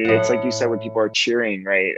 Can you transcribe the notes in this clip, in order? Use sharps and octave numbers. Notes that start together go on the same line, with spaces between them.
A2 F#5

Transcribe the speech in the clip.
It's like you said, when people are cheering, right?